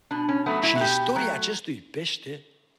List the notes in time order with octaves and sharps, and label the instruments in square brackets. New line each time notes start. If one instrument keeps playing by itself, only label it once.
[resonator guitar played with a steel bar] B2 D4
C#4
F#3 A3 B3
E4
F#4
B2 G4
F#3 A3